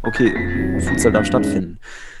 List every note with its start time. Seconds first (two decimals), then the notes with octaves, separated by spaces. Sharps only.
0.05 G#6
0.16 A6
0.26 A#6
0.36 F2 B6
0.55 C3 D#3 F#3
0.74 E2
0.87 A#6
0.94 C3 D#3 F#3
1.01 B6
1.14 G2 F#6
1.33 D#3 G#3 C#4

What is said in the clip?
okay, Futsal darf stattfinden.